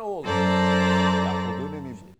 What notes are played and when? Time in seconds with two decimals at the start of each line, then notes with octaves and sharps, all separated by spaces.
0.24 F#2 A4 C5 D5 A#5